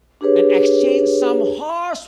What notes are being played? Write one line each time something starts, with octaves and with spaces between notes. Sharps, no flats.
D4 G4 G#4 B4 C#5